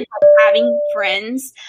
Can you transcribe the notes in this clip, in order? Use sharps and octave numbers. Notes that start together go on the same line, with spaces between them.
D5